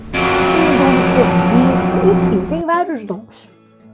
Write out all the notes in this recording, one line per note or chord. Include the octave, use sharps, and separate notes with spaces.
F2 F#3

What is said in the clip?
tem o dom do serviço, enfim, tem vários dons.